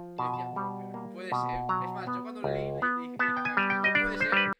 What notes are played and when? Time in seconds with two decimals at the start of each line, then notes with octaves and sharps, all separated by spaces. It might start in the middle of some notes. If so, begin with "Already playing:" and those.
Already playing: F3
0.18 B2 A5
0.26 G#5
0.34 A5
0.56 G3
0.94 A#3
1.32 B2
1.69 F#3 A#5
2.07 B3
2.44 C#2
2.82 B3
3.19 B3 A5
3.37 G5
3.45 G#5
3.57 G3
3.70 G5
3.84 D#5
3.95 D4 D5
4.15 B4
4.20 C5
4.32 G3 B4